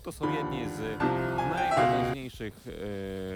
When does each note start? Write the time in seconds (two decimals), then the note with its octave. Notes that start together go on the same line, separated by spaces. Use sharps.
0.23 D#2 D3 F3 B5
1.00 C2 C3 F3 A5
1.38 G#5
1.57 G5
1.71 E5
1.76 C#2 B2 F5